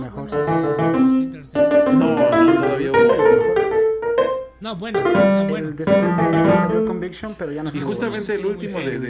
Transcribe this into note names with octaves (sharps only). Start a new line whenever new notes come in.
D3
E3
D3
E3
C4
D4
D4
C4
A#3
D4
E4
F4
G4
A#4
C5
A4
A#4
A4
G4
A4
A#4
C5
G4
F4
G3
G3
F3
E3
E3
G3
F3
A3